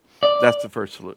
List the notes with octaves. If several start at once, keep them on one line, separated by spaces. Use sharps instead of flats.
D5